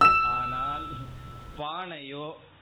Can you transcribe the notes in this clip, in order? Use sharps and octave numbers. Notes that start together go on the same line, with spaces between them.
E6 E7